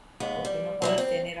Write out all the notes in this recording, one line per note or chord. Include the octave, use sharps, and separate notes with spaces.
D#2 G#3 B3
G3
F#3 G3 E4
C4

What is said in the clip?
porque no puedes tener